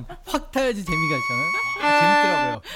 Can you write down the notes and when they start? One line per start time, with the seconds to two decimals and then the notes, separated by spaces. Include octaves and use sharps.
0.88 C#6
1.80 D4 A5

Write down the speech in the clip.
확 타야지 재미가 있잖아요. 아 재밌더라고요.